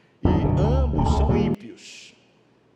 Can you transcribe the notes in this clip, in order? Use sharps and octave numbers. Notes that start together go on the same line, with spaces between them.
G1 E2 G#2 F#3
F#1 B1 B2 D3
C#2
D1 D2
C#2 C#3
A#2 D#3 G3 G#3